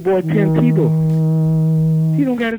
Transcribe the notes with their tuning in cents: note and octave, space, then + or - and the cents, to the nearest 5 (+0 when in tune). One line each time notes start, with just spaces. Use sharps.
D#3 +35